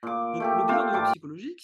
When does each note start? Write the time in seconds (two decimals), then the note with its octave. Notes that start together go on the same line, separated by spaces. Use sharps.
0.03 A#2 D6
0.40 A3 G4 A4
0.69 A3 F4 A4 G5
0.93 G2 G3 D6